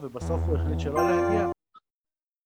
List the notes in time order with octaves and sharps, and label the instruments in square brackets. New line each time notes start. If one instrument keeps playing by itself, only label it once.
[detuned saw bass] E2
[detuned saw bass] F2 [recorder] F4 [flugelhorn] D5 [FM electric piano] F5 G5 C6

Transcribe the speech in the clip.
ובסוף הוא החליט שלא להגיע?